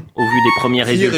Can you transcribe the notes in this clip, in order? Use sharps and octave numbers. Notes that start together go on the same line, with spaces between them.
A5
A#5
C#6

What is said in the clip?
au vu des premiers résultats.